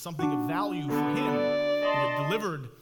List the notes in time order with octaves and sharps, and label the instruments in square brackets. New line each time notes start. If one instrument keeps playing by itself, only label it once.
[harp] D4 F#4
[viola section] D3 B3 A4
[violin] D5
[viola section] D#5 A5 C6